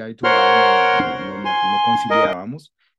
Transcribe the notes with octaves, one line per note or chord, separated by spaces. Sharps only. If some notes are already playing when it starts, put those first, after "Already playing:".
A#4 C5 C#5 F#5 C6 F6
G#5 C6
A#4 D#5